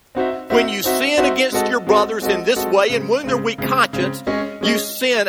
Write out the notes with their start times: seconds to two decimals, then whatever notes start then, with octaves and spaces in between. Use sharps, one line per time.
0.15 C4 D#4 F#4 C5 E5
0.50 C4 D#4 F#4 C5 E5
0.84 C4 D#4 F#4 C5 E5
1.18 C4 D#4 F#4 C5 E5
1.52 G#3 C4 F#4 A4 D#5
1.87 G#3 C4 F#4 A4 D#5
2.22 G#3 C4 F#4 A4 D#5
2.56 G#3 C4 F#4 A4 D#5
2.89 C#3 G#3 C4
3.24 C#3 G#3 C4
3.58 C#3 G#3 C4
3.93 C#3 G#3 C4
4.27 G#3 C#4 G#4 D#5
4.61 G#3 C#4 G#4 D#5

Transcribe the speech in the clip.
When you sin against your brothers in this way and wound their weak conscience, you sin